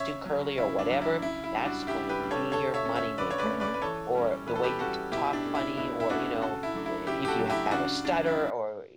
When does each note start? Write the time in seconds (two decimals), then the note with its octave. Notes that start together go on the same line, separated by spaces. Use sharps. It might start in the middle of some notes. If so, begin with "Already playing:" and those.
Already playing: C#3 C#5 E5
0.25 F#3 C#4
0.57 C#3 E4
0.79 D4
0.90 F#3 C#4
1.02 E4
1.22 C#3 E4
1.44 E4
1.54 G3 D4
1.65 D4 F#4
1.87 C#3 E4 G4
2.09 G4 B4
2.20 G3 D4
2.31 A4 C#5
2.52 D3 A4 C#5
2.74 C#5 E5
2.85 A3 C#4
2.96 C#5 E5
3.18 D3 B4 D5
3.31 C#5
3.38 B4 D5
3.50 A3 C#4
3.60 B4 D5
3.74 B4
3.82 E3 A4 C#5
4.14 G3 C#4
4.47 E3 B4
4.56 A4
4.64 G4 B4
4.79 G3 C#4 F#4 A4
5.12 B2 E4 G4
5.33 D4
5.44 A3 C#4
5.55 E4
5.77 B2 E4
6.00 E4
6.09 A3 C#4 D4 F#4
6.41 C#3 F#4 A4
6.63 E4
6.75 F#3 A3 D4
6.86 E4
7.07 C#3 E4 G4
7.25 G4
7.28 F#4 A4
7.39 F#3 A3 D4
7.50 E4 G4
7.71 C#3 D4 F#4
8.05 F#3 C#4 D4
8.26 E4